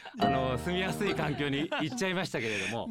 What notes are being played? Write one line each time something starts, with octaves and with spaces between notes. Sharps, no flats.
A#1 D#2 G#2 E5 F5
G4 E5 F#5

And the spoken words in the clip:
あの住みやすい環境に行っちゃいましたけれども。